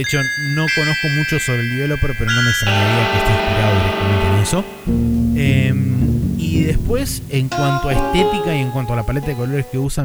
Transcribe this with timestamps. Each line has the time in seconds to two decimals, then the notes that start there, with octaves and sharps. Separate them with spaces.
0.04 G#6 C7
0.67 G6 B6 C7 D7 E7 G7
2.27 F6 F#6 G#6 B6 F7 G7
2.68 G3 A3
4.87 D1 A#1 A#2 A#3
5.46 G2 C#3
6.00 D2 A#2 D3
6.22 F#2
6.54 A1 F2 C3
7.52 F4
7.91 C#4 G4
8.18 G#4
9.23 B3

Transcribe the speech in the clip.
hecho, no conozco mucho sobre el developer, pero no me extrañaría que esté inspirado directamente en eso. Em, y después, en cuanto a estética y en cuanto a la paleta de colores que usa,